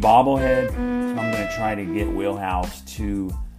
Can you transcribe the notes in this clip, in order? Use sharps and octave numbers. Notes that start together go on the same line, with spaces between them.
C5
B3
E5
E4